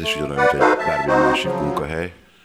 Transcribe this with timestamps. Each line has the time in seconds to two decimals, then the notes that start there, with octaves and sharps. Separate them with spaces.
0.02 A3
0.37 B4 D5 F#5
0.60 D#4 F#4 A4 B4 C5 F5
0.79 E5 A5
1.07 C4 D#4 F#4 C5
1.44 C#3 F3 F#3